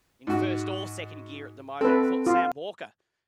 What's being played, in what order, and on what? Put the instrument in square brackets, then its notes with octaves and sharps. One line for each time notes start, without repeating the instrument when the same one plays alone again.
[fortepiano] G#2 F#4
[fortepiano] C4 [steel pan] A4 B4
[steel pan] F4